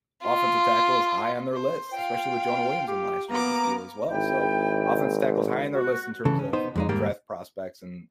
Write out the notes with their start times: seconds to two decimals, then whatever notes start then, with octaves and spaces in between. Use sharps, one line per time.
0.25 F4
1.54 C5
1.93 F4 F5 G5
2.88 G4
3.29 A#3 B3 A#5 D6
4.10 G#1 E4 G5
5.72 F#4
6.25 C#3 E3 A4
6.39 C#4
6.53 B3 D#4 C5
6.76 F2 G#3 D#4
6.89 D#2 G#2 G3 A#3 G4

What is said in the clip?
offensive tackle is high on their list, especially with Jonah Williams in the last year of his deal as well. So offensive tackle is high on their list in terms of, of draft prospects and,